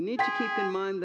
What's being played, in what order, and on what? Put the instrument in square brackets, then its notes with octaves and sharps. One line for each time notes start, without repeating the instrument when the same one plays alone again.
[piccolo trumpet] G#4 [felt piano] G5 C6 B6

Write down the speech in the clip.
need to keep in mind